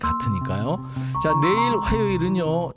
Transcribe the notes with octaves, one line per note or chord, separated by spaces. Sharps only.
A#3 C6 E6
C3
C3
C3
C3
C3
C2 A#5 C#6
A#5 C#6
E3
C6 E6
C3 A#5 C#6
G#3
C3
C2
E3
C3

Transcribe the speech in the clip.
같으니까요. 자, 내일 화요일은요.